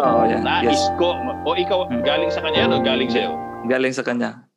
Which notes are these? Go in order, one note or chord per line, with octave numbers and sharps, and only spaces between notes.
F1 F2 F3 D5 G5
D5 G5
D5
C5
A#4 D5
A#4
A#1 A#2 F3 A#3 G4 C5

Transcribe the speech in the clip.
Oh, yeah. Nais Yes. ko. O ikaw, Hmm. galing sa kanya o galing Hindi. sa'yo? Galing sa kanya.